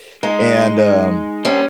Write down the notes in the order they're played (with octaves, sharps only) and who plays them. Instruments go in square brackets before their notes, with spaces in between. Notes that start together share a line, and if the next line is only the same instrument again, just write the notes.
[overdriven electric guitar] G#3 [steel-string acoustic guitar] D#4
[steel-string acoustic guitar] G3 C#4 [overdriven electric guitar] A#3 C5